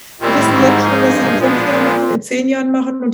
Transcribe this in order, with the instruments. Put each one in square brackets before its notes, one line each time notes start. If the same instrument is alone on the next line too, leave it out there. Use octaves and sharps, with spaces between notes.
[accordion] A#2 [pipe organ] D#3 G3 C4 E4
[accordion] A2
G#2
[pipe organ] F3 A#3 D#4 G#4
[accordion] G2
G#2
G2
[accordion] A#2 [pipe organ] F3 G#3 B3 D4
[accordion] B2
A#2
A#2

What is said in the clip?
Die wissen jetzt schon, was sie in fünf Jahren machen, in zehn Jahren machen und